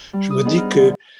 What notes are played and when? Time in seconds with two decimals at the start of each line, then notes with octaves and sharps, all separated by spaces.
0.13 G3
0.30 D#6
0.45 B3 D4 D#4 G#4 C5 D#5
0.58 F6
0.77 D3 E3